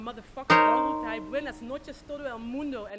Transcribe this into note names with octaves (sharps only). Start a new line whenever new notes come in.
D#4 A#4 C5 C#5